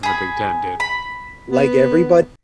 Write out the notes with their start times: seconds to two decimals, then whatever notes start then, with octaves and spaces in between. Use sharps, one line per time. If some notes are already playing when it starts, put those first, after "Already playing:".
0.03 G#4 B5
0.80 B5
1.48 B3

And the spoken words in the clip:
in the Big Ten, dude. Like everybody